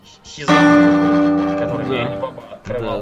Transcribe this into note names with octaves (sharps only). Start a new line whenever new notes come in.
E2 G2 D4